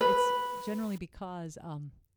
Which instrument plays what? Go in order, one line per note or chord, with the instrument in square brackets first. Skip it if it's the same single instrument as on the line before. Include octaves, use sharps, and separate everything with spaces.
[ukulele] B4